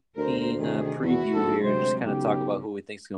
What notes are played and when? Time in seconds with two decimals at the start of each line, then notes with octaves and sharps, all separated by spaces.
0.17 D2 A#4 C5
0.58 C3 D#3 G#4
1.02 E2 E4 F#4
1.34 A#1 A4
1.63 D2 C3 F#3 G#3 C5
2.06 B1 C#3 G4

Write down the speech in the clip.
17 uh, preview here and just kind of talk about who we think is going